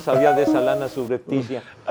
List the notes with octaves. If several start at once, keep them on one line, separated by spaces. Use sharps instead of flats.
E5
F#5
C#5
D#4
D#5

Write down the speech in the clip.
sabía de esa lana subrepticia,